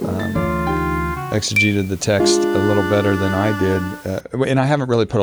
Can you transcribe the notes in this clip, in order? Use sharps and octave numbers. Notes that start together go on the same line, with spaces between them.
E3 G#3 A#3
A3 A6
D2 E3 A3 D4 F4 C#5 D6
D#4 G4 G5
C#3 F#4
D7
G#3 D4 F4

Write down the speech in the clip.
Um, exegeted the text a little better than I did, uh, and I haven't really put